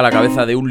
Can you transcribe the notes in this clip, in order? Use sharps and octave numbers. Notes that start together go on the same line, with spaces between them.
C4 D#4